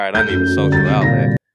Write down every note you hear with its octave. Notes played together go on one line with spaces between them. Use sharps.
A3 G6
F#2
F#3
D3
G3 A6
C2
A#2 A#6
G3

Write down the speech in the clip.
right, I need a social outlet.